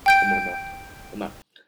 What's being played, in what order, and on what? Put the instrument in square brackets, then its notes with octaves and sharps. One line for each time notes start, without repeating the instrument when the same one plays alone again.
[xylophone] G5 G6 D7